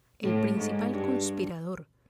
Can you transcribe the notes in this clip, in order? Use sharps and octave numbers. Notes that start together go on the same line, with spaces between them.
A2
G#2
G2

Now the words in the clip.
el principal conspirador,